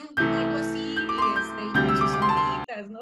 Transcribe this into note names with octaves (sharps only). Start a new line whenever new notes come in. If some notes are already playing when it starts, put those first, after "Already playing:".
C2 C3 E3 A3 G6
G6
D6
C6
D6
G6
D2 C3 G3 G6
E6
D6
D6
C6
A5
C6